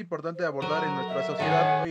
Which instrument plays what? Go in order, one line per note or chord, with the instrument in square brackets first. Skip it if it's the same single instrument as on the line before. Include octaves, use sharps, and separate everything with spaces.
[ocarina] C5
[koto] F#3 [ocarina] A4 [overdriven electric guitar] A#4
[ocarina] D#5 [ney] E5
[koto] D#3 G#4 [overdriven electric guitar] A4 G#5 [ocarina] C#5 [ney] F#5